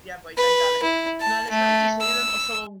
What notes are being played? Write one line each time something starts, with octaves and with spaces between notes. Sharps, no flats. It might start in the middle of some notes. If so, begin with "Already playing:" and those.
B4
E4
A5
A3
E6